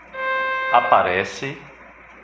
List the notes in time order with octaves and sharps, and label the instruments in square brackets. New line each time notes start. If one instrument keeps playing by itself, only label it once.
[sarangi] C5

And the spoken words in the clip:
aparece